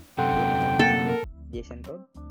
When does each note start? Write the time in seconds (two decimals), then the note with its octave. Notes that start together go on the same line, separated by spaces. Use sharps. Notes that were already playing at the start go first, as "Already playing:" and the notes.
0.18 F#2 C3 A4 F#5 G5 C6
0.79 A#3 A4 F#5
1.06 A#4